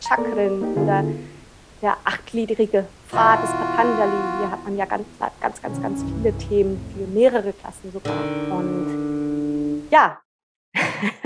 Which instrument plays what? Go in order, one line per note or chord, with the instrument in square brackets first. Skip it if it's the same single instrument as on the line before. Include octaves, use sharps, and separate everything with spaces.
[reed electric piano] A#5
A#3 B3 A4 A#4 D5
D5
A#3 D#4 G4
D3 B3 E4 F4 G#4 A4
[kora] B2 E3 [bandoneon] F4 F#4
[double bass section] B2 D3 D#3 F3 F#3 C#4
C2 G2 E3
F2 A2
[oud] D3 D#3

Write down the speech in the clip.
Chakren oder der achtgliedrige Pfad des Patanjali. Hier hat man ja ganz, ganz, ganz, ganz viele Themen für mehrere Klassen sogar. Und ja,